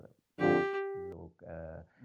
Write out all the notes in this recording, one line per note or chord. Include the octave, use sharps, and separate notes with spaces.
F2 D3 F3 C4 F4 G4